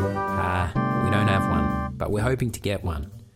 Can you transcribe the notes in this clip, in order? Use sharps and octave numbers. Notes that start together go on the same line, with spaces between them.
G3 G4 G5
G1 C3 G3 A3 D5 G5 C6